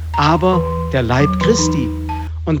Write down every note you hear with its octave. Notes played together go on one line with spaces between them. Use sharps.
A#5
E3
F#3
E3
D#4
A5